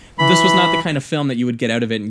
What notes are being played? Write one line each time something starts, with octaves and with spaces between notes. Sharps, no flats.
E3 B5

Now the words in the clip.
this was not the kind of film that you would get out of it and